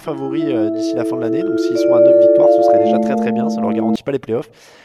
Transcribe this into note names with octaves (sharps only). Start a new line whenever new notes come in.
E4
E5
A4
E4
F4
D5
A4
F5
A3
A#4
E4
A3